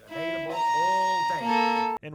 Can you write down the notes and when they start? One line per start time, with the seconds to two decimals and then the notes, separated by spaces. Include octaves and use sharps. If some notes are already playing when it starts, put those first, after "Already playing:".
0.10 E4
0.53 A#5
1.42 A#3 A4